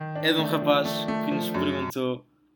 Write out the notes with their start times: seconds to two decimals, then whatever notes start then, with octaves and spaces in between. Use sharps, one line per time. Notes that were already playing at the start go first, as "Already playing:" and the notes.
Already playing: D#3
0.16 D4
0.39 A3
0.62 F3
0.85 A3
1.08 A3
1.31 F3
1.54 F#2